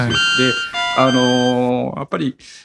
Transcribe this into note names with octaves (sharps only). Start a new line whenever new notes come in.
F6 G6
F5 B5
G6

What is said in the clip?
はい。であのやっぱり